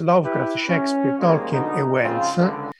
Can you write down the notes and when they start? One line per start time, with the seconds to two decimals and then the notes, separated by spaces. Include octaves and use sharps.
0.24 E4 G4 B4
0.68 C#4
1.19 D#3 F3 G3 G#3 A#3 F4
1.53 B2 D3 B3 D#4
2.02 G#2 C#3 F3 C4 F4
2.37 C#2 D3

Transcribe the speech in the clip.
Lovecraft, Shakespeare, Tolkien e Wells